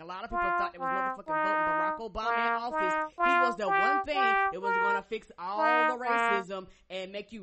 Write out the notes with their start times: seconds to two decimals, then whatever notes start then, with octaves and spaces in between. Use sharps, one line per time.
0.32 F4
0.80 C4
1.28 D#4
2.24 A#3
2.71 D#4
3.19 F4
3.67 G4
4.15 G4
4.63 A#4
5.57 D#4
6.05 A#3